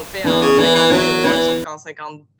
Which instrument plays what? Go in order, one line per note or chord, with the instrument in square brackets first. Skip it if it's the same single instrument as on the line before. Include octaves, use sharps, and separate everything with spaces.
[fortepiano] E2 [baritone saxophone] E3
[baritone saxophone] C#3
[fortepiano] E2 [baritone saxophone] E3
[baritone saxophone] E3
[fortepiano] E2 [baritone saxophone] F#3
[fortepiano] E2 [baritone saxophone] E3